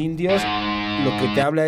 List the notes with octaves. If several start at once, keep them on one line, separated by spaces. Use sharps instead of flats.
G#2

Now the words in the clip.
indios, lo que te habla